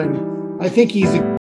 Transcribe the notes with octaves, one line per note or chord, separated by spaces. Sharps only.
E3 G3 D#4
A2 G3 B3 E4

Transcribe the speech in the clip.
And I think he's a